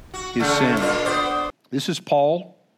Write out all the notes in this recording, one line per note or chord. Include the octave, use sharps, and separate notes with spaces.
F#4
C#3 A3
A#2 D4 F4
B3 C5 D5